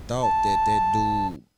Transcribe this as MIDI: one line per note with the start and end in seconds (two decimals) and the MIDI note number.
0.23 1.27 81